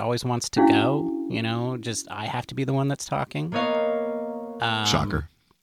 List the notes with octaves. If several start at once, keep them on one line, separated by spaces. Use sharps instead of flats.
C#4 D4 E4 F#4 G#4 F5
A#3 B3 C#5 D#5 F5